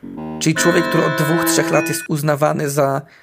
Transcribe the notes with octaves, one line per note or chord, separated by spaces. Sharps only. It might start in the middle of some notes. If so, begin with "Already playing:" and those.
F#1
D#2
G1 D#4 E4 C5 F#6 A6 A#6
E3
D#7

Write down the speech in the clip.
czyli człowiek, który od dwóch, trzech lat jest uznawany za